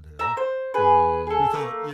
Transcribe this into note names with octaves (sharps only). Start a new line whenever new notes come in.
E5 A#5
C5
G#4 B4
G#4 A4
A3 A#3